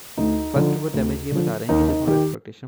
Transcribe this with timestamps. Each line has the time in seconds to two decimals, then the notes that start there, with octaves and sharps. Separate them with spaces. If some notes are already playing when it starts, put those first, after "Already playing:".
0.18 D2 D#4
0.56 D3 F3
0.94 D2
1.32 D3 F3
1.69 D#2 D#4
1.88 D#4
2.07 D#3 G4